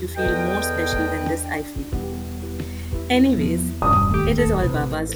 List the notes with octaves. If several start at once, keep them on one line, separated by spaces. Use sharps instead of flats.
E2 A4 B4 D#5 G5
F3 B3
E1 G2 D#6
D1 D#2 A3
C3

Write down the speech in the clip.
you feel more special than this? I feel. Anyways, it is all Baba's